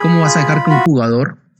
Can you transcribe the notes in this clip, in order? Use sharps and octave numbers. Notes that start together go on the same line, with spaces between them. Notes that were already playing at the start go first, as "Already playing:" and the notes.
Already playing: G#4 B5
F4
F#4 B5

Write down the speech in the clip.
¿Cómo vas a dejar que un jugador,